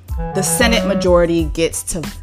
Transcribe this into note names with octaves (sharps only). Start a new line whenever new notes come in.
E3
D3
E3
F#3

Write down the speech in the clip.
the Senate majority gets to